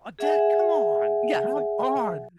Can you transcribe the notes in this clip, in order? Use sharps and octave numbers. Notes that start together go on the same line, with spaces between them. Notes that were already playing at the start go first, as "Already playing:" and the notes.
G#4 E5 F#5 G#5